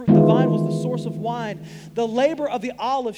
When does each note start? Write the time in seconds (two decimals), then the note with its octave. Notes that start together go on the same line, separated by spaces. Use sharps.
0.08 D#3 E3 G#3 B3 E4 F4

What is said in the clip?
the vine was the source of wine. The labor of the olive